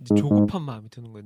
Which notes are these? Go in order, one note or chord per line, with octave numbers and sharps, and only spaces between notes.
G#2
G#2